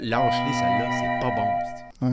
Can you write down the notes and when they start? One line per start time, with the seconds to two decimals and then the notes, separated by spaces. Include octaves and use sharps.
0.13 B2 D#5 F5 G5 B5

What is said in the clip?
lâche-les, celle-là, c'est pas bon. Ouais.